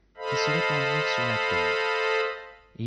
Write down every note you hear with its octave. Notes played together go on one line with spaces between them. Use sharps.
A4 C5 D#5 F5 B5